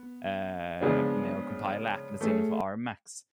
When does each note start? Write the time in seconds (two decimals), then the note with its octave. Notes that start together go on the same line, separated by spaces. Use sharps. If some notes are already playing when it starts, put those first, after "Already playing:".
Already playing: B3
0.81 C#3 F3 G#3 B3 D4
2.21 A3 C#4 G#4 C#5